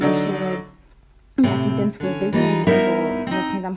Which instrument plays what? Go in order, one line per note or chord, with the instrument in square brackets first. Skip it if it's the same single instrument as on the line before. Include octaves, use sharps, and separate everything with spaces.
[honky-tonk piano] D3 F#3 D4 D#4
[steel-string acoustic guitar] A2 C3 C4
D3 C#4
E3 G3 D#4 F4
G3 B3 D#4 E4 A#4 E5
C4 D#4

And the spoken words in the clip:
řešili nějaký ten svůj biznis, nebo vlastně tam